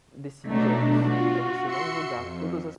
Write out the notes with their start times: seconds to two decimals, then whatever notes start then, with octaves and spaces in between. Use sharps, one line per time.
0.48 B2 F#3 A3 D4 D#4
1.07 F4 F#4
1.65 E5 C6 C#7
2.15 F2